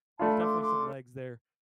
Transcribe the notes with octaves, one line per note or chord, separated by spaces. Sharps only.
A3 D4 F4 A5 B5
C6 D6
C6 D6